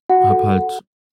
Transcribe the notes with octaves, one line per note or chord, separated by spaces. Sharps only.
F#4 F#5
A4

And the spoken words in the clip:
habe halt